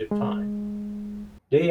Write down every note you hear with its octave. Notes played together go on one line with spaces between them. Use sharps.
G#3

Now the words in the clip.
of time. Day